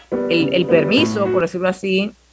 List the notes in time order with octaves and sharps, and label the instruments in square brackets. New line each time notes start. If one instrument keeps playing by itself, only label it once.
[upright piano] G3 B3
C#3
G3 B3
A2
F#4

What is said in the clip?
el, permiso, por decirlo así,